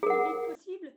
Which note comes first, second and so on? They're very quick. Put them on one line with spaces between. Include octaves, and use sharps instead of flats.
G#4 A#4 F#5